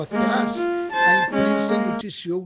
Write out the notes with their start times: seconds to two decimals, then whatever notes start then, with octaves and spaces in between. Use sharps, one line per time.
0.12 G#3 A#3
0.56 F4
0.93 C5 A5
1.32 G#3 C#4
1.68 G#3 A#3